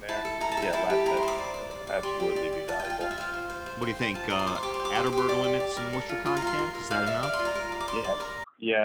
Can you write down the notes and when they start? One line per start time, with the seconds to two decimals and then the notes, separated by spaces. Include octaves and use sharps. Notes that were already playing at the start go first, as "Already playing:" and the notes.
0.08 E4 A5
0.25 A4
0.41 E4 A#5
0.52 A5
0.57 A4
0.62 G5
0.73 E4 A5
0.90 G4
1.06 E4 A#5
1.17 C6
1.23 C5
1.28 D6
1.39 D5
1.54 D5
1.71 D5
1.87 D5
2.03 G4 C6
2.20 G4
2.36 D5
2.53 D5
2.68 F4 A5
2.80 G5
2.85 F4
2.90 G5
3.01 F4 F5
3.11 E5
3.18 C5 F5
3.34 C5
3.50 C5
3.66 C5
3.82 C5 G5
3.99 C5
4.14 F4 A5
4.30 C5 A#5
4.39 C6
4.47 C5 D6
4.55 C6
4.63 G4 D6
4.74 C6
4.80 C5
4.85 D6
4.95 G4 C6
5.07 D6
5.13 G4 C6
5.29 D5 D6
5.44 G4
5.60 D5
5.77 A#4
5.93 A4
6.09 F4
6.26 F4 C6
6.37 A#5
6.42 F4 C6
6.59 A#4
6.75 A#4
6.91 D5 F5
7.06 A#4 E5
7.23 D5 F5
7.33 C6
7.39 F4
7.45 A#5
7.55 A#4
7.72 D5
7.80 D6
7.88 D5 C6
8.04 D5
8.20 A#4 A#5